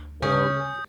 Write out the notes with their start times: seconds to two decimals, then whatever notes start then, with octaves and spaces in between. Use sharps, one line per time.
0.22 C#3 C#4 D#6 G6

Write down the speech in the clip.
og